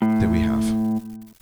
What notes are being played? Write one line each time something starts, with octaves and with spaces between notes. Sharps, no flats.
A2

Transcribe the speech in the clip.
that we have.